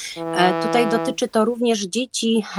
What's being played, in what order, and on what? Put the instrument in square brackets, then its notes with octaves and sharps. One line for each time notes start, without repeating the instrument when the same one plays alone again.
[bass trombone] E3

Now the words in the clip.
E, tutaj dotyczy to również dzieci